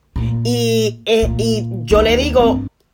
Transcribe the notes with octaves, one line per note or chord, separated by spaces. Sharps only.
A#2
A#2
D#2 G#3
G2 C4